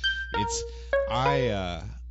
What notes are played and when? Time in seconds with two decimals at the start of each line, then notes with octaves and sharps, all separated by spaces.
0.04 G6
0.34 A#4
0.93 C#5
1.26 B4